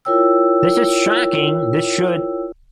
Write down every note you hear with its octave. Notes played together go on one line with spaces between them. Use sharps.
E4 F4 A#4 C#5 G5 E6